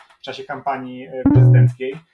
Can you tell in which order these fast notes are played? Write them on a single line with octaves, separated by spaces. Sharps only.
C#4 D4 B2